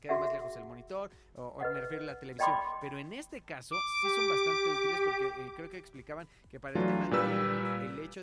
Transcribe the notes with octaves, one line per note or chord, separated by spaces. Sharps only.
F#4 G#4 E5 F#5
B4 D#5 F#5
D5 D#5 G5 B5 C6 D6
D6
G4
E3 F#3 A3 D4 F4
A#2 G3 B4 E6